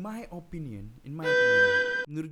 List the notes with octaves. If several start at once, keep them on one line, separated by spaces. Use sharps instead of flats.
B4 G6